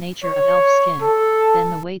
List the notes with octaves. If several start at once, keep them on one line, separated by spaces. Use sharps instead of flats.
C#5
A4